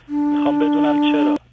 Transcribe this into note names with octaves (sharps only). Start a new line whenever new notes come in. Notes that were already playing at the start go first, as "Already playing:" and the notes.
D4